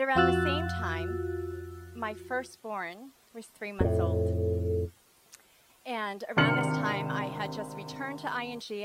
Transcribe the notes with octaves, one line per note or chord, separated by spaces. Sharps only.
F2 F4 F#4 E6 F#6 A6
F2 A2
G#1 C3 D4 F6 C#7 F#7